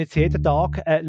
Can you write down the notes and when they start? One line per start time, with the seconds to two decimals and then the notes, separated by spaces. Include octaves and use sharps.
0.17 D2